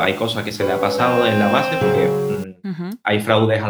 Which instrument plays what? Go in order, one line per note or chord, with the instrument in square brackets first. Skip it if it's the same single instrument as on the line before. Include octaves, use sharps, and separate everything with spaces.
[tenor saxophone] G3 [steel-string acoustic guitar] B4 C#5
[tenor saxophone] C#4
[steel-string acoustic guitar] F3 [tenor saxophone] C4
[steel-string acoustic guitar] C#3 F#3 G#4